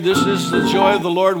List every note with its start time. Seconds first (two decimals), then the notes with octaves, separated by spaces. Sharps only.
0.11 F6
0.15 C3 F3 A#3 E6
0.53 C#3 G3 A#3 G6
0.63 A#5
0.73 G5
0.82 G#5